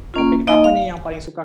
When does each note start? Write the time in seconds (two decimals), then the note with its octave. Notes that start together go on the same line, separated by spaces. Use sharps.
0.14 A#3 C#4 F4
0.47 A#3 D#4 D#5
0.64 F5